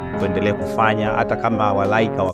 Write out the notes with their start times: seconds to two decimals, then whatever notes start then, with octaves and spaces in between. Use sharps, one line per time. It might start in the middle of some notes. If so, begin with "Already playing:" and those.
Already playing: F2 C3
0.14 F2 G#3
0.36 C3
0.59 G#3 C#4
0.83 C#4
1.06 C#4
1.29 F#4
1.51 A#3 C4
1.75 F#3
1.97 C#3 A#3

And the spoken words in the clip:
tuendelee kufanya, hata kama hawalike wa